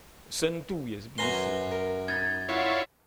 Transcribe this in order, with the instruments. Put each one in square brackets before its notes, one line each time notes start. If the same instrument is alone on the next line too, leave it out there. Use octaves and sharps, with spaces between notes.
[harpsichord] F#2 C#4 C6 [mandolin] B4 G#5 A#5
[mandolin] A#4
[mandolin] D#4 B5 [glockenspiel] G#6 A6
[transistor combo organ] E4 F4 C#5 [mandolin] D5 F#5